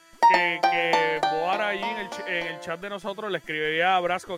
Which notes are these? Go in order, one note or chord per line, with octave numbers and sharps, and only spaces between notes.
A#5
F3 A5
F3 G5
D4 A5
D4 G5
F3
A#3
D4
F3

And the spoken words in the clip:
que, que Boara allí en el, en el chat de nosotros le escribía a Brasco